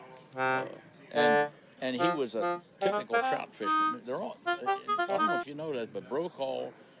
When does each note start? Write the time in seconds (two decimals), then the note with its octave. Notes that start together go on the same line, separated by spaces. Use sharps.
0.34 C3
1.17 D3
1.99 F3
2.41 F3
2.82 G3
2.92 G#3
3.13 A#3
3.22 C4
3.63 D#4
4.47 F4
4.67 G4
4.88 G#4
4.98 F4
5.08 G3
5.18 D#4
5.28 F4